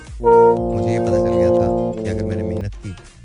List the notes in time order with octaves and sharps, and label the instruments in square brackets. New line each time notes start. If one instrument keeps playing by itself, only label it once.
[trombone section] A#2 F3 A#4
C5
A2 F3